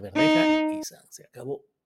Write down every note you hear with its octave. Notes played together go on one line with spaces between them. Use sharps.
D#4